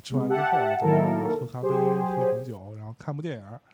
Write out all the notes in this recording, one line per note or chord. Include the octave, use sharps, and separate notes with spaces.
C3 G#3 B3
G4 E5 F#5 A5
D#3 F#3 A#3 E4 A4 A#4
F#3 G4 G#4 C5